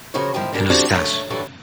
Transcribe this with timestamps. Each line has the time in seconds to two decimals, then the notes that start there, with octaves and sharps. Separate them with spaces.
0.14 C#3 F3 F#4 A#4 C5 C#5
0.34 D#3 F3 E4 A#4 C5
0.53 D#2 B2 D3 D4 G#4 A#4
0.69 D3 F3 G3 C4 D4 F#4
0.94 A3 C#5
1.30 G2 D3 E3 F#3 F#4 A4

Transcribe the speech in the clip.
en los estados,